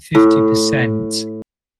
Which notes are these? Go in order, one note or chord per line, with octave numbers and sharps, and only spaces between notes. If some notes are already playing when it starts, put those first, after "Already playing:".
A2